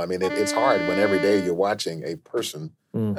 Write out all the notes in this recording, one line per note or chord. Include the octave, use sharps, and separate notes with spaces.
C#4
D4